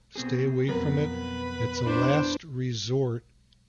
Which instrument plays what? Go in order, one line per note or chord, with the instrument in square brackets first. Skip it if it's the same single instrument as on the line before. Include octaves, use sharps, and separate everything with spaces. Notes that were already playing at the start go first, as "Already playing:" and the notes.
[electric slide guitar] B2 C4 G#4
[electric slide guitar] F2 B2 [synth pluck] F#3 C4 A#4 [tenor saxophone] B4
[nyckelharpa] D4 C5 [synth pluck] E4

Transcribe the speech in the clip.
Stay away from it. It's a last resort,